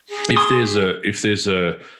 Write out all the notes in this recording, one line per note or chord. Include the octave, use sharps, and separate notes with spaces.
G#4
G#5 C6 D#6
G4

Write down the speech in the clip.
if there's a if there's a